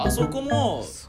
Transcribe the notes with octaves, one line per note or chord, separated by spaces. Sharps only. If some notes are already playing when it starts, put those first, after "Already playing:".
C2 C3 G#3 B3 G#6
D3 D#3 D#4 A4
G#2 A#3 G#6